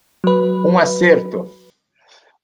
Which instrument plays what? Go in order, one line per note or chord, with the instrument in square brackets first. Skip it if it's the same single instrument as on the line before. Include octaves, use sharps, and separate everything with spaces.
[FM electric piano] F#3 B4